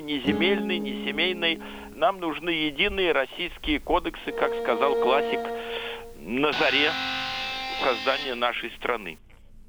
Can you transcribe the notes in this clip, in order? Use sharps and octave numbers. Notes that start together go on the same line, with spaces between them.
G#3 C#4
A#3 A#4
C4 F#5